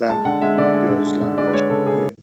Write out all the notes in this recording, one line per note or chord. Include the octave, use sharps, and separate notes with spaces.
G#3 A5
D3 F#5
G#3 E5
D3 D5
G#3
D3
G#3
D3
G#3 D5
B4
G#3 C#5
C#3 A4
C#3 G#4